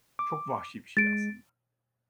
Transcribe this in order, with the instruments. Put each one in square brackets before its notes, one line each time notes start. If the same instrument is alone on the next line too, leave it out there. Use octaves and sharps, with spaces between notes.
[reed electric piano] D6
[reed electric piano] G#3 [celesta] A6 D7